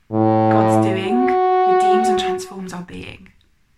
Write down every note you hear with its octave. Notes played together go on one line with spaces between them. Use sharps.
A2
F#4